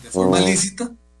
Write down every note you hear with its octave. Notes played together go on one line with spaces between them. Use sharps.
F#2